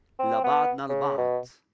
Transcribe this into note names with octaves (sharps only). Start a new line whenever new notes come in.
C4
B3
C#3
B2